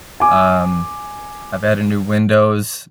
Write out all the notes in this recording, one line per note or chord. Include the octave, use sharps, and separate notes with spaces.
G#5 D6